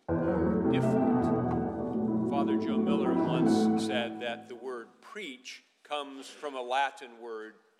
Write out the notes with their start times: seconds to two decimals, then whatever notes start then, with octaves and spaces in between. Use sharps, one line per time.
0.08 E2 C5
0.28 F#3
0.46 A3
0.65 C3
0.83 A3 E5
0.96 G5
1.02 B2
1.11 F#5
1.20 E2
1.27 E5
1.38 F#3 F#5
1.53 F#5
1.57 A3
1.67 D5
1.76 B2 F#4
1.94 A2 F#4
2.07 E4
2.13 F#3
2.22 F#4
2.31 A2 E4
2.49 A3 E4
2.68 A2
2.78 F#4
2.87 F#3
3.05 C4 E4
3.15 E4
3.19 F#4
3.24 E3
3.33 A4
3.42 A2 F#5